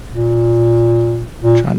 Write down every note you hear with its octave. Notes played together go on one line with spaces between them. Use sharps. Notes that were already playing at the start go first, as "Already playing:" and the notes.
A#2
A#2